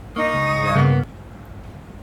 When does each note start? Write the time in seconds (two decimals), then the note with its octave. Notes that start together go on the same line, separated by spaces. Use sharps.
0.16 A#3 D#4 C#6 D#6
0.33 C#2
0.75 G2 C#3 A#3 B3